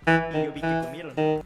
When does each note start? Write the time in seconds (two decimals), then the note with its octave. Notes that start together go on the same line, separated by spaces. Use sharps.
0.07 E3
0.34 D#3
0.63 E3
1.17 D#3